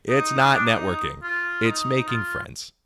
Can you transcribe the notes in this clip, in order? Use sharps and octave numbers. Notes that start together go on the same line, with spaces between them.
D#4
D4
D#4
D4
D#4
F4
D#4
F4